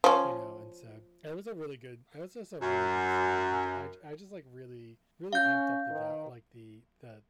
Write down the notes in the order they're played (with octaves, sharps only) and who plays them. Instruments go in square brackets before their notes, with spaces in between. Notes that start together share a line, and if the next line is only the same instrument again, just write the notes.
[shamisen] F3 C#4
[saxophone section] F#2
[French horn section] C#4 [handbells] F5 G6
[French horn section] D#3 B4